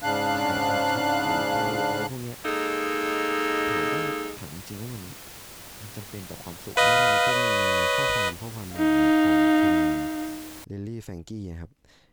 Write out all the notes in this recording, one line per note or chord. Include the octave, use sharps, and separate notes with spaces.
G#2 C#3 D4 F5 F#6
G#3 A#3 D#4 A4
B4 D#5 F5
C#5
D#4 F5